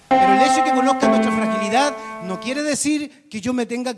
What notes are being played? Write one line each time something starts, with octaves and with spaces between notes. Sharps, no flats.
C4
A3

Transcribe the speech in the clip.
Pero el hecho de que conozca nuestra fragilidad no quiere decir que yo me tenga